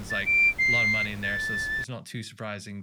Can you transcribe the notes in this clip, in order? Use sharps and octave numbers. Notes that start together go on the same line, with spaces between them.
A6
D7
C7
A6